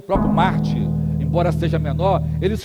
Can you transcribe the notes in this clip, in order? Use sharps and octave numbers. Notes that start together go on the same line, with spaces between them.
D#1 G#3 B3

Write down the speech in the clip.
próprio Marte, embora seja menor, eles